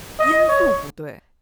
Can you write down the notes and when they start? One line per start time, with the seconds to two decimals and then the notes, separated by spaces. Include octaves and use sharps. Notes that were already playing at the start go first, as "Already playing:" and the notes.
0.19 D#5
0.48 C#5